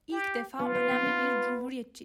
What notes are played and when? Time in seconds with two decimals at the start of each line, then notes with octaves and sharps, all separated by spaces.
0.12 G4
0.59 B3 F4
0.75 B3
0.90 B3
1.06 B3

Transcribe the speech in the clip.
ilk defa önemli bir cumhuriyetçi